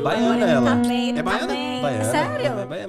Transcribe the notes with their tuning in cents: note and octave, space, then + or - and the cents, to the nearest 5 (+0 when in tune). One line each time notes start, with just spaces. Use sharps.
B3 -45
B3 +30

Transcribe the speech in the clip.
agora Baiana ele ela. tá bem, ele É tá baiana? bem. Baiana. Sério? mãe é baiana.